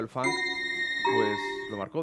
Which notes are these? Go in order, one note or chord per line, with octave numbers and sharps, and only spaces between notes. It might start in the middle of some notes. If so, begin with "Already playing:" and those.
C#4 F4 F#5 A#6 C7
D4 G4 A#5